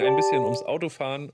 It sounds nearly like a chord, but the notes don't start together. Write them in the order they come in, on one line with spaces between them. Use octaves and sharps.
G4 D5 A5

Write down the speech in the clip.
ein bisschen ums Autofahren,